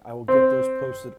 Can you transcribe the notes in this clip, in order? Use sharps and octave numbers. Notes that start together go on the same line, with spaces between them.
C4